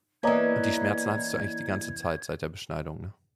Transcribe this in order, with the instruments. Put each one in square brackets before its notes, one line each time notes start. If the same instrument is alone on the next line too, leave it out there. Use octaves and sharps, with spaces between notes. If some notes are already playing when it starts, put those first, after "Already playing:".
[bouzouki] E3 C#4 [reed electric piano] A#3 D5 D#5 [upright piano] B3 A#5 [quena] G#6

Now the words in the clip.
Und die Schmerzen hattest du eigentlich die ganze Zeit seit der Beschneidung, ne?